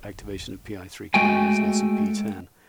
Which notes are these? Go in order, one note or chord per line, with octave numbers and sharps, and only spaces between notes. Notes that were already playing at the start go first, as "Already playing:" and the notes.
G#3 A3 F#4 G5 G#5